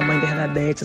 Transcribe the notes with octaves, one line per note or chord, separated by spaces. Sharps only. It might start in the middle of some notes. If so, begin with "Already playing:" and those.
F#3 B3 D4 F#4
F#3 C#4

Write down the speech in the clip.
mãe Bernadette,